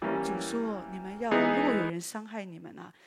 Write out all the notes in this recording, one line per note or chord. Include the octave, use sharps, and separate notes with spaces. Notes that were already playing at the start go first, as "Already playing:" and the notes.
E3 G3 A#3 C#4
E3 G#3 B3 D#4 G#4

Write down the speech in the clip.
主说：“你们要，如果有人伤害你们啊，